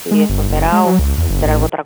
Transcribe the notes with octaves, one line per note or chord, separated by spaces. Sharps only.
G#3
G1
F#1
G#3
F#3
C#2
E2
F#1
A1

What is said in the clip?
si eso será o será algo otra